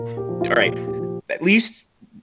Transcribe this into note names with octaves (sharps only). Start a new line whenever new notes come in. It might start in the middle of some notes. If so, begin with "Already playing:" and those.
Already playing: A#2 A#4
G4
F3
F4
A#2 G4
G4
F3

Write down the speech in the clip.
All right, at least